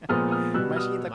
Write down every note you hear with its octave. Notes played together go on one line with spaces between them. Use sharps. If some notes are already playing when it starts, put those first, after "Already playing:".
A#2 F3 G#3 B3 D#6 F6
D#6 F6
B2 G3 B3 E6 F#6
D#6 F6